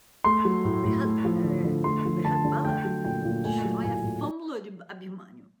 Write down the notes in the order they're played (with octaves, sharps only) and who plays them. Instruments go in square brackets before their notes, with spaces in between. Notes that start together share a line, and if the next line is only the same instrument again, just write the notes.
[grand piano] A3 C6
F#3
A2
A2
A3
F3
D3
D3
A3 C6
F3
D3 A5
D3
A3 G5
F#3
A#2 G5
A#2
A3 G#5
F#3
A2 G#5
A2